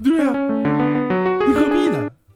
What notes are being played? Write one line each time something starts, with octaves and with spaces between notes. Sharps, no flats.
C#4
C#4
A3
D3
B3
B3
F#3
F#4
G#4
D4
G#4
D4